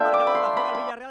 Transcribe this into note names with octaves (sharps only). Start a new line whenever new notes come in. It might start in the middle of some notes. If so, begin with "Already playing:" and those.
Already playing: A3 D4 F4 D5 E5 G5
D6
B5
C6
B5
B5